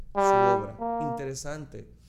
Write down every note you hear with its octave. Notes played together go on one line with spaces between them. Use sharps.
G3
A#3